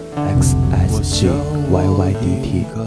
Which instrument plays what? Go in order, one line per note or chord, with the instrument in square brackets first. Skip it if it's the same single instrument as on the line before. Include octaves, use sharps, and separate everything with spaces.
[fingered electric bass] F1 B1 C3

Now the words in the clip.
x s g y y d t，